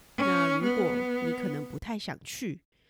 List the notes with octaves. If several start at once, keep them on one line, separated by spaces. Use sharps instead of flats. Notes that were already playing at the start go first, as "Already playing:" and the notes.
C#4
B3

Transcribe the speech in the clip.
那如果你可能不太想去，